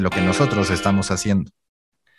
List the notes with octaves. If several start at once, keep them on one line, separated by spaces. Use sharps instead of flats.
G3 D#4 F4 G4 B4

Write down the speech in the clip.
lo que nosotros estamos haciendo.